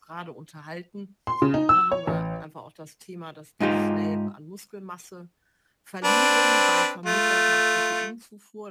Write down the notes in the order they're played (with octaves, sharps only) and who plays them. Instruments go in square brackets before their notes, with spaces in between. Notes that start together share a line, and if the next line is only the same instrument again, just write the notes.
[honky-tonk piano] C6
C#3
D#4
E6
C#5
A1
[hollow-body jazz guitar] G#2 D#4 F4 G4
[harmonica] C4 D4 B4
A3 F4